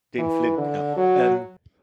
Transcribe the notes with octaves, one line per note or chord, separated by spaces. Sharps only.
E3
D3
F#3